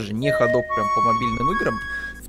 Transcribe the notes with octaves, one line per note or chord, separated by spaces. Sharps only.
D#5
C#6
G#6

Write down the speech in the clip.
же, не ходок прям по мобильным играм в